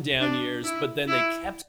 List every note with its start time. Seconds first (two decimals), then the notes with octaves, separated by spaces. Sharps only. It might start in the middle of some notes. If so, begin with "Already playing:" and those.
0.20 D4
0.64 E4
1.08 E4